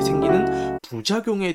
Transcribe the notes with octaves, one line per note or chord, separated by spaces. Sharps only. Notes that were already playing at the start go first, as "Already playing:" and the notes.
Already playing: C#2 C#3 F#3 A3 G4
E4
F#4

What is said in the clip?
생기는 부작용에